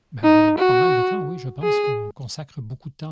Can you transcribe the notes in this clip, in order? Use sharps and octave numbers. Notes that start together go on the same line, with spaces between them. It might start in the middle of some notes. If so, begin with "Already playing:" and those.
D#4
F#4
G#4